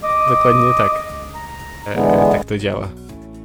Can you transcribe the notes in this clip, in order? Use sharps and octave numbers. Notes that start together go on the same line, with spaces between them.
D#5 D6 D#6
A#5
D3 E3 G#3 B3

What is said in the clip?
Dokładnie tak. E, tak to działa.